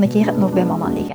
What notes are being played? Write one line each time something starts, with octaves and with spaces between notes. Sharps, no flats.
B2
G#3 B3 D4
B2
G#3 B3 D4
G#3
D4 F#4